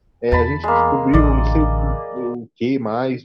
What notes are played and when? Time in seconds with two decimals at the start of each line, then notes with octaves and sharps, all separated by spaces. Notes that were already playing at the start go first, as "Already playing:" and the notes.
0.32 E2 A5 B5
0.64 G#3 A#3
1.13 A1 D3 D5 D#5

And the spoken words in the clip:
é, a gente descobriu não sei o, que- o que mais.